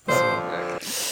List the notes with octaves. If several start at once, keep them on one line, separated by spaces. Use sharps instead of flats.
F2 D3 F3 C5